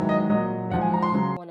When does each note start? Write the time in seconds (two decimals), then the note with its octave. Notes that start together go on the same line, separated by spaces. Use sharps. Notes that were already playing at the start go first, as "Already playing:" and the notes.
Already playing: G#2 D#3 F#3
0.09 D#5
0.30 A#2 F#3 D#5
0.71 G#2 F3 F#5
0.81 G#5
0.93 A#5
1.02 C6
1.12 C#3 F#3